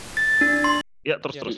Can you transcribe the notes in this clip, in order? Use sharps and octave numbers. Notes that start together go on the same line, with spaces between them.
A6
D4
C6